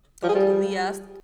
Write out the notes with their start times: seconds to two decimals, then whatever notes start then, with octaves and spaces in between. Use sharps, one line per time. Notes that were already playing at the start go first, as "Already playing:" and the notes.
0.23 F3
0.29 G#4
0.35 G3